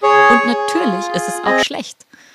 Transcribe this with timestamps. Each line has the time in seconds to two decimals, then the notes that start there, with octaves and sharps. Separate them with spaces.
0.02 G#4 C#5
0.38 G#4
0.75 F4
1.10 G#4
1.46 C4 D#5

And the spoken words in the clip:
Und natürlich ist es auch schlecht